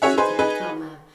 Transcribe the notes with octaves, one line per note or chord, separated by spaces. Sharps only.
C#4 F#4 G#4 C#5 E5 F#5
D#4 G#4 B4 C5
D#4 G#4 B4